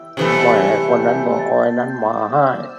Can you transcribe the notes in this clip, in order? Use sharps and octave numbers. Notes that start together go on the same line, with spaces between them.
C3 E3 A3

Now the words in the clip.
แหมคนนั้นก็อาไอ้นั้นมาให้